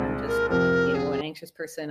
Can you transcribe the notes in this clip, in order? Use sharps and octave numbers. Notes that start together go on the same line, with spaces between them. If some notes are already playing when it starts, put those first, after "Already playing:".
Already playing: C2 A#2 G#3 C4
A#4
F2 C3 F3 A#4
G#4